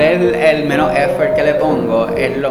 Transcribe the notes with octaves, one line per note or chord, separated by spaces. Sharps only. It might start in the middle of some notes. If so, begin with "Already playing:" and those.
Already playing: F3 A#3 F4
A#4
C#2 C3 F#3 C#4 F#4 C5
D#5
C#5
C5
C#5
D#5
D#5
C#5
C5
F#2 F3 A#3 D#4 A#4
A#4
G#4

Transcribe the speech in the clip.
el, el menos effort que le pongo es lo